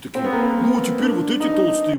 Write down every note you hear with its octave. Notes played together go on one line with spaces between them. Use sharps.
C4
B3
A#3
B3
D4
D#4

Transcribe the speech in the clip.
такие, ну а теперь вот эти толстые